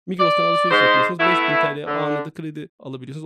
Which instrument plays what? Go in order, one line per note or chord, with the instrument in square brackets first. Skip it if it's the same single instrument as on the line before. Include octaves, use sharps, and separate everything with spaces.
[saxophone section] D5
G#2 C5
A3 B3 E4
D3